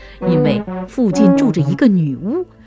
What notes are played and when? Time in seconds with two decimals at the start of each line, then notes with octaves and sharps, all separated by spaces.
0.22 F#3 B3
0.45 G#3
0.67 F#3
1.13 F#3 C#4
1.35 D#3
1.58 C#3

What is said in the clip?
因为附近住着一个女巫。